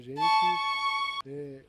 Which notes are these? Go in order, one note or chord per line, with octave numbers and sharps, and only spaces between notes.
A5 C#6
C#6